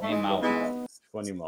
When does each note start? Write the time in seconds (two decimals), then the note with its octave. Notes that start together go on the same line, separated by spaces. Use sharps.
0.02 A3
0.09 E3 G#3 D#4
0.41 E3 G#3 B3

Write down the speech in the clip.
Animal. Ficou animal. Ficou animal.